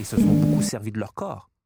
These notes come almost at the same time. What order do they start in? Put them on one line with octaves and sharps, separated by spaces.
A#3 G#3 D4 D#3